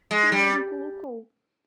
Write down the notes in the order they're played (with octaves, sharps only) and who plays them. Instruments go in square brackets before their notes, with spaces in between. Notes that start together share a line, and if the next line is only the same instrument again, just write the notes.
[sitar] G#3
G3